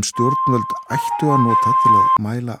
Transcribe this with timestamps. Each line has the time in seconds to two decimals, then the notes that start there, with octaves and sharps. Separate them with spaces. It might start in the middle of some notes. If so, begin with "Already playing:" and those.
0.14 C6
0.91 A#5
1.10 G#5
1.29 C6
1.48 C6